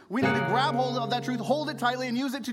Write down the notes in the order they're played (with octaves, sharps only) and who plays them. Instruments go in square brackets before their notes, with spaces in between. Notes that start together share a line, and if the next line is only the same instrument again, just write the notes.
[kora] C#3 A#3 G#4 F#5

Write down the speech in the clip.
We need to grab hold of that truth, hold it tightly, and use it to